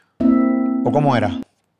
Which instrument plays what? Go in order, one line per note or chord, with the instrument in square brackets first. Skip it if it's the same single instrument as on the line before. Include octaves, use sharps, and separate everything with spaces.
[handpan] A#3 C4 E4 E5